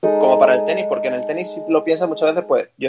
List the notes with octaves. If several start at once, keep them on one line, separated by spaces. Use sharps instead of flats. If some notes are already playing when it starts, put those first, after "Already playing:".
G#3 D#4 A4 D#5